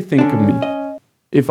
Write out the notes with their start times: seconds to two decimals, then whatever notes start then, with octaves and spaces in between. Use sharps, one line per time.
0.18 D3 C#4 D4
0.62 D#5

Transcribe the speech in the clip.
think of me if